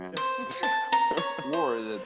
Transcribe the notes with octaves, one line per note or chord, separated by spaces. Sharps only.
C5
A5
A#5
C#5
C5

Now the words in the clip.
hands, or that